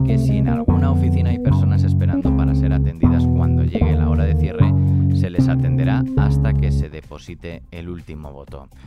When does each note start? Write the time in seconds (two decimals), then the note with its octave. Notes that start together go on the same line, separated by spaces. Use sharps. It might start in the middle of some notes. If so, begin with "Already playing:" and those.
Already playing: C#2 C3
0.09 A3
0.29 G#3
0.48 A#3
0.68 F2 D3 B3
1.46 F#2 C#3
2.13 C#4
2.25 C#2 C#3 C4
3.03 E2 B2 B3
3.75 A3
3.81 D#2 D3 A#3
4.60 F#2 C#3
5.38 D2 C3 C4
6.17 C#2 C#3